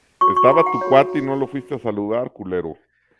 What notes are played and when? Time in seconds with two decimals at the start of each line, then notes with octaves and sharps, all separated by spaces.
0.21 F#4 C#5 C#6
0.36 C#6
0.48 C6
0.52 D#4 A#4 C#5 A#5
0.66 F#5
0.81 F#4 C#5